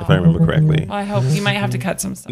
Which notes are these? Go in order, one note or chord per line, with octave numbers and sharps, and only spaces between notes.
D#3
E3
E3
D#3
B2
C3
D#3
C3
B2